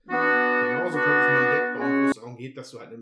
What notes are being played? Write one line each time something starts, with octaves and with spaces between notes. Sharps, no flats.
B3 D4 F#4
B3 D4 F#4
G#3 C#4 F#4 C#5